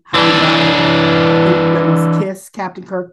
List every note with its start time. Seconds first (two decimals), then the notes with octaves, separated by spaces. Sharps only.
0.14 E3 D4